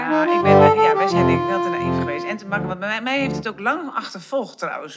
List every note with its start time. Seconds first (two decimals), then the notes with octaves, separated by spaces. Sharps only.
0.08 D#4
0.25 F4
0.42 G2 D3 G3 G4
0.59 A4
0.76 A4
0.94 G4
1.10 F2 C3 F3 F4
1.79 F2 C3 F3
2.47 D2 D3 F3
3.15 D2 D3 F3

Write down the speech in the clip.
Ja, ik ben, ja, wij zijn denk ik wel te naïef geweest. En te makkelijk. Want bij mij, mij heeft het ook lang achtervolgd trouwens.